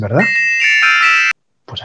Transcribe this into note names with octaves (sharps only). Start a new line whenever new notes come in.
A#6 C7 E7
A#6 E7
A6 C#7 D7 F7
E6 F6 G6 C7 D7 D#7
E6 A#6 B6 D7 E7